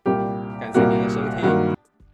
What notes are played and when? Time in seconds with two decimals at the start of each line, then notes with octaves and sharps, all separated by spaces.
0.06 C2 A#2 G3 A#3 G4
0.74 C2 A#2 G3 A#3 F#4
1.43 G2 D#3 F#3 A#3 F#4